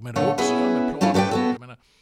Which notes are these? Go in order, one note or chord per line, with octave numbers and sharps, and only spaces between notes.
A#2 D3 A3 C#5
B3 C#4 E4 G#4 B4
A3 C#4 D4 E4 F4
A3 B3 B4 D5 G5
B3 F#4 A4